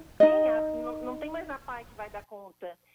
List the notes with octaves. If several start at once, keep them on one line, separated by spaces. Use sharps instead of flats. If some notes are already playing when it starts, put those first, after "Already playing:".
D#4 D#5